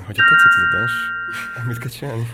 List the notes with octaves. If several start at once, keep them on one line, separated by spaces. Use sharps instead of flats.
F6 G6 A#6 F7